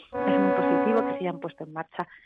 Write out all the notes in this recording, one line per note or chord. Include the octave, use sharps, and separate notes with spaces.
B3 C#4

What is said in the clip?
Es muy positivo que se hayan puesto en marcha